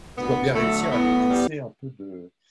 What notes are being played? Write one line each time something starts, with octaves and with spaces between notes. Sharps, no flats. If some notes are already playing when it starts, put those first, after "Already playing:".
D2 B3
D3 F#3 A3
A3
A2 B3
G3